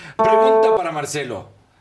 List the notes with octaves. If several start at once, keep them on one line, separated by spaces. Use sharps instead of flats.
A3